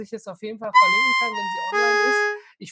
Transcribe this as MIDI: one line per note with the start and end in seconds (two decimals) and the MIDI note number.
0.75 1.29 84
1.34 1.72 82
1.73 2.33 68